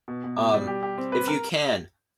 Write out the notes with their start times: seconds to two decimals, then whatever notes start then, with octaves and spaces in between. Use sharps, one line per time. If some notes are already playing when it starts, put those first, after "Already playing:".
0.08 B2
0.24 B2
0.38 B2
0.54 G3
0.67 G4
0.83 G4
0.98 C4
1.12 B4
1.28 A#4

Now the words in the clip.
Um, if you can,